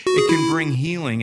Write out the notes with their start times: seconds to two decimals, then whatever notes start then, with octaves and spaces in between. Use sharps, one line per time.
0.07 F#4
0.18 G#4
0.29 E4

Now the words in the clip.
It can bring healing.